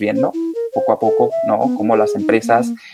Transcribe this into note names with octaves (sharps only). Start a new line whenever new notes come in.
C5
E4
A#4
C5
A4
E5
B3
D#4
G#4
D#4
A#3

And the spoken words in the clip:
viendo poco a poco, ¿no? Como las empresas,